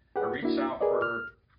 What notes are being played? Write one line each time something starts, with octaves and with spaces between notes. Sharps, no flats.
G4 G#4 B4 F#5
A#3 D4 E4 F#4
G4 G#4 A#4 B4 D5 D#5
F6